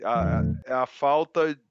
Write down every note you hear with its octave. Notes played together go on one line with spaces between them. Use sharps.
E2 A#2 D3 F3 A3